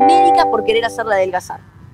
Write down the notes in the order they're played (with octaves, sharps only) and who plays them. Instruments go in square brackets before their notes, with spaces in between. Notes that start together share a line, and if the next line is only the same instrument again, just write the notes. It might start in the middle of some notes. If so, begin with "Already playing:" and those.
Already playing: [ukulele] D4 G4 B4 G5